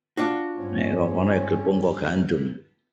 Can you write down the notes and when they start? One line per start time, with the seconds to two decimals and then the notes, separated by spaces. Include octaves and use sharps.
0.17 D4 F4 F#4
0.55 G2 C4 C#4